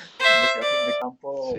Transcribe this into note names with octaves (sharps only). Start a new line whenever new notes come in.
C5 E5
D5